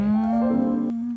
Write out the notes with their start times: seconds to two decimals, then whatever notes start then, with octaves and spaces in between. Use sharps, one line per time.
0.14 G5
0.23 F5
0.32 D5
0.42 C5
0.50 D3 G3 C4 A4